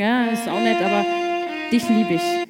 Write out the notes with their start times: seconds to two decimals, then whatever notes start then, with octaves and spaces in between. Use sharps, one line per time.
0.19 A#3
0.52 F4
0.84 F4
1.49 D#4
1.82 F4
2.14 F4